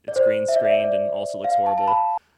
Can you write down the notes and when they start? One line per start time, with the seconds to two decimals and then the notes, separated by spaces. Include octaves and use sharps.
0.08 D5
0.16 C5
0.48 E5
0.56 D5
0.65 E5
0.80 D5
1.44 F5
1.66 A5
1.78 A5
1.88 B5